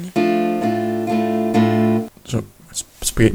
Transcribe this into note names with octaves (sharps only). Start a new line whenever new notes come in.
F3 A3 D4 F4
A2 A3 D4 F4
A2 A3 D4 F4
A2 A3 D4 F4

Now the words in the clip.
niet? Spreekt